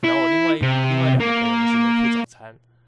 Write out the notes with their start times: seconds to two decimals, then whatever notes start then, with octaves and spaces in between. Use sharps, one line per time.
0.04 E4
0.62 C3
1.20 A#3